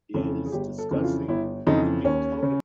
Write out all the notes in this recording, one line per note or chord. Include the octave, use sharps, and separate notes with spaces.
F2 C#3 E3
G#4
G1 G4
A4
F2 C#3 E3
F4
G1 E4
F2 C#3 E3 D#4
D#2 C#4
C#3